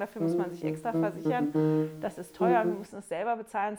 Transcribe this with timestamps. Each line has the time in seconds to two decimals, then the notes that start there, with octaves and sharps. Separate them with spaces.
0.20 E3
0.31 F3
0.63 D#3
0.93 E3
1.25 D#3
1.39 D3
1.55 D#3
2.40 F#3
2.48 F3
2.63 F3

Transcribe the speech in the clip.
Dafür muss man sich extra versichern. Das ist teuer. Wir müssen es selber bezahlen.